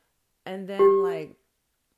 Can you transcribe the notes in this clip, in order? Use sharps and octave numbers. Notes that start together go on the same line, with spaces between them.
G4